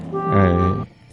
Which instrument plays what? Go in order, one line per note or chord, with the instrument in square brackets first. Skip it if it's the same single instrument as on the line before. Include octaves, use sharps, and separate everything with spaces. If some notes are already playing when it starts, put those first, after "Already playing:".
Already playing: [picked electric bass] F#2 E3 G3 C#4
[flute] G4